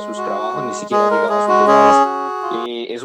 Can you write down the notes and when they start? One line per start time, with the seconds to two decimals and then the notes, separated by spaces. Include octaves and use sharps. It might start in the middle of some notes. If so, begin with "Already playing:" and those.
Already playing: G#3
0.17 F#4
0.54 G#3
0.91 G#3 G#4
1.11 A#4
1.29 G#3 G#4
1.48 F#4
1.67 C#4 G#4
2.05 F#4
2.42 F4